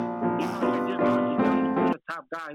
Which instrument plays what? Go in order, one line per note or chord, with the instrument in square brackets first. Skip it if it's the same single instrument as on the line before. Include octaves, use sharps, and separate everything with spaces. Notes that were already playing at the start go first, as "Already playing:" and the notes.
Already playing: [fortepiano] A#1 A#2 F3
A#1 A#2 F3
B2 G3 B3 D4 F4
B2 G3 B3 D4 F4
G#2 F3 A3 C4
F3 A3 C4